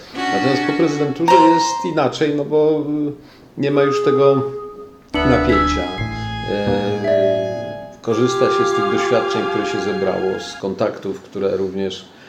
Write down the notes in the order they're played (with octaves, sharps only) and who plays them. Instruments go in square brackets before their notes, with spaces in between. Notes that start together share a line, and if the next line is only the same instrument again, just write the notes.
[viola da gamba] C#4 D4 F#4
[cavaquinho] C5 A#5
[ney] G#4
[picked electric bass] D1 D4 [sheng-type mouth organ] B3 E5 [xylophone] C#7 F#7
[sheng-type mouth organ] G#4 G#5 [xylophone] E6 B6
[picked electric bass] A1 A2 [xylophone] C7
[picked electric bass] A2 A#3
[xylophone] D5 E5
[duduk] F4 [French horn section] G4 [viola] F5 G#5 [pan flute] D6